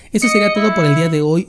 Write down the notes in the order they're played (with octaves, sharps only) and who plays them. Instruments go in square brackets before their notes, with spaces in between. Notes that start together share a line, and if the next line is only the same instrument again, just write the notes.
[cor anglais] D#5 [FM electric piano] C#7
[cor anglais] E4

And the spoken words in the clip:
Eso sería todo por el día de hoy.